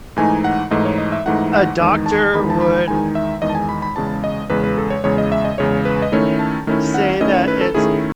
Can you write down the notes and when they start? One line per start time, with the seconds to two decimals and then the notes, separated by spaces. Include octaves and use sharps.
0.17 G#2 E3 A3 D#4 G#5
0.44 F#5
0.71 G#2 E3 A3 D#4 D#5
0.85 C#5
0.98 D#5
1.12 E5
1.26 G#2 E3 A3 D#4 F#5
1.53 F#5
1.80 E2 D#3 G#3 D#4
2.06 A5
2.34 E2 D#3 G#3 D#4 B5
2.50 A5
2.61 B5
2.87 E2 D#3 G#3 D#4 G#5
3.15 E5
3.42 E2 D#3 G#3 D#4 D#5
3.49 A5
3.55 G#5
3.69 B5
3.82 B5
3.96 E2 C#3 G#3 A5
4.24 D#5
4.50 E2 C#3 G#3 B4
4.64 B4
4.78 A4
4.90 C#5
5.04 E2 C#3 G#3 C#5
5.18 D#5
5.32 E5
5.45 D#5
5.58 E2 C#3 G#3 C#5
5.85 B4
6.02 D#5
6.12 D#3 A3 C#4 E4 C#5
6.39 A5
6.67 D#3 A3 C#4 E4
6.94 F#5
7.20 D#3 A3 C#4 E4 D#5
7.34 C#5
7.48 B4
7.61 A4
7.75 D#3 A3 C#4 E4 G#4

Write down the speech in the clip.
a doctor would say that it's,